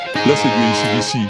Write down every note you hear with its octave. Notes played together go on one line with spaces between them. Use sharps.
D#4 G#4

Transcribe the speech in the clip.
Là, c'est du ACDC,